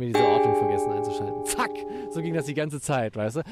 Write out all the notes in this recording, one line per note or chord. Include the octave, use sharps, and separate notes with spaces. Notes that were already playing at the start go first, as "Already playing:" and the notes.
D4 G4 G#4 G5 G#5